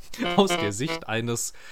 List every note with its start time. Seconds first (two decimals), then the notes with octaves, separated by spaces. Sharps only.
0.25 F3
0.50 F3
0.58 E3
0.88 E3